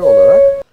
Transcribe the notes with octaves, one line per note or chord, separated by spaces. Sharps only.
C#5